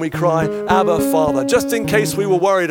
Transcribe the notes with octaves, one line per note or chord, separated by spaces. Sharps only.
D#3
G#3
G#3
C#4
C#4
C#4
D#3
D#3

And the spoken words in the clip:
we cry, Abba, Father. Just in case we were worried